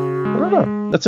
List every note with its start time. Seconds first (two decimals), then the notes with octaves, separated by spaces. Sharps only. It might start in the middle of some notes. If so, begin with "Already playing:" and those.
Already playing: C#3 F#4
0.25 G#3
0.66 G#3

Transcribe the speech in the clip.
I don't know. That's